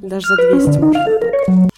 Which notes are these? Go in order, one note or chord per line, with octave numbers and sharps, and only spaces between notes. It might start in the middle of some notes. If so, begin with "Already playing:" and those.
F6
B4
C#4
D3
D#4
F5
A4
A#4
C#5
F#3